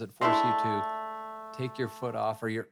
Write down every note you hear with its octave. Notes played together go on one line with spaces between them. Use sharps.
G#3 A3 D4 E4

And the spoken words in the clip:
that force you to take your foot off or your